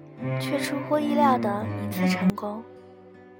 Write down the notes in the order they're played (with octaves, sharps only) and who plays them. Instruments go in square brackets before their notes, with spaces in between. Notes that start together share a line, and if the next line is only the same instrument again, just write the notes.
[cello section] C3
A#2
G#2
F#3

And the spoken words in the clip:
却出乎意料的一次成功。